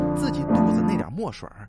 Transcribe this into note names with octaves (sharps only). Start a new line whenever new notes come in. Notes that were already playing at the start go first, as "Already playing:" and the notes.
Already playing: F2 D3 F3 D4
F2 F3 A3 D4